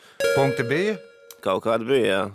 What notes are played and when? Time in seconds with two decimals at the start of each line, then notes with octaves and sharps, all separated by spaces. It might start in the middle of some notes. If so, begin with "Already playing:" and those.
0.20 A#4 C#5